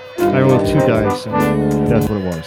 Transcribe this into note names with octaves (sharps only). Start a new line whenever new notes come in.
G2 D#3 G3 D4 F4
D4 F4
C4 D#4
B3 D4
D2 D3 G#3 B3 D4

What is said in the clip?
I rolled two dice, and that's what it was.